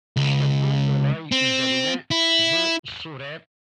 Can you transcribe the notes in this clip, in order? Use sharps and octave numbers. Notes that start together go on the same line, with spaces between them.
C#2
C4
E4